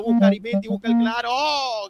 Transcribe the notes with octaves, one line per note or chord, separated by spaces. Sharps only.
A#3
G3
G3
G3
A#3